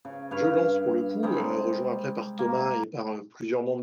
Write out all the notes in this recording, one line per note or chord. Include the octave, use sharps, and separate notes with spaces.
C#3
G2 B4 C#5 F5
C3 G3 G#3
A#3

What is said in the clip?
Je lance pour le coup, euh, rejoint après par Thomas et par euh, plusieurs membres